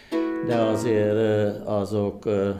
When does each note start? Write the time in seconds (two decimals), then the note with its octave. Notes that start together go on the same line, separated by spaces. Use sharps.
0.12 A3 E4 F#4 B4
0.51 A#3 C4 G4 A#4